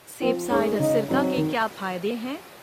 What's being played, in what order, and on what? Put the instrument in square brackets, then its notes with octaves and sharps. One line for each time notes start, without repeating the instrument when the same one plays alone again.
[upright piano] F3 [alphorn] C4
[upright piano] G#3 D#4 G#4 [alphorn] C#4
[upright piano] C#3 [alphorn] D#4
[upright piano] F#3 C4 D#4
D#3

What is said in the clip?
सेब साइडर सिरका के क्या फ़ायदे हैं?